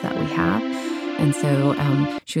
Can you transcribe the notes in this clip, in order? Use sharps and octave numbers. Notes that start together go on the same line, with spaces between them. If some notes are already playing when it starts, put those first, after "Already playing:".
Already playing: C4 E4
C4 E4
D4 F4
D4 F4